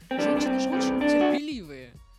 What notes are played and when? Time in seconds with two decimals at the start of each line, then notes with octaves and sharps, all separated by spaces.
0.11 C4
0.18 C3 E3 G3 D4
0.37 D4
0.45 C2 C4
0.72 C3 E3 G3 C4
1.00 C2 D4
1.21 F#4